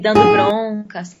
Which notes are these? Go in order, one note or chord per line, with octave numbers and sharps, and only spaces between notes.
G#4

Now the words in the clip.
dando broncas.